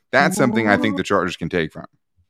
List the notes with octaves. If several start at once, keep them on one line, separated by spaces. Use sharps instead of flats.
F#3
G#3
A3
B3
D4
C#4